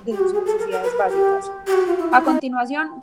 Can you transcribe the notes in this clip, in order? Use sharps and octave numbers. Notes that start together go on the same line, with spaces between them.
G4
F#4
G#4
A4
A#4
A#4
B4
A#4
G4
G4
F#4
F4
E4
E4
D#4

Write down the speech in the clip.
de sus necesidades básicas. A continuación,